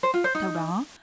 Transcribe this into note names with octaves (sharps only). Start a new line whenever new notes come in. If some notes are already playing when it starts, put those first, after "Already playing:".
C5
F4
C5
D#4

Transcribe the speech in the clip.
Theo đó,